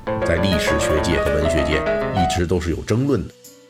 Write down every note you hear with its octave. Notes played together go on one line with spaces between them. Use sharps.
A2 C5
F3 C#5
A2 D5
G#3 D#5
A2 C#5
F3 D5
C#5
A2
G#3
D#5
G#3 D5
C3 E5
F2 D#5
D#3
G#3 E5
C3
F#5